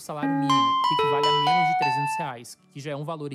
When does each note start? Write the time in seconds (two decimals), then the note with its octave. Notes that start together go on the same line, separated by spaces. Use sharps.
0.23 C#4
0.50 C6
0.84 B5
0.99 A4
1.23 B5
1.47 F#5
1.82 A5